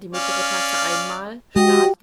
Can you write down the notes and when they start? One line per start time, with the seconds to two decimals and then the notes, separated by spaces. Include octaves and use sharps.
0.14 C#4 D5 F5
1.56 G#3 F#4 G4 D#5